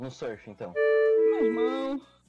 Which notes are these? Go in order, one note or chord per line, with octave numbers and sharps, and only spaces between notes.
A4 D5
E4